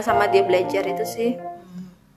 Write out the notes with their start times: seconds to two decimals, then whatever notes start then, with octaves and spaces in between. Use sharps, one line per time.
0.08 A#2 F5
0.27 A#2
0.46 A#2
0.64 D4
0.82 F3
1.01 A#2
1.19 F3
1.38 F4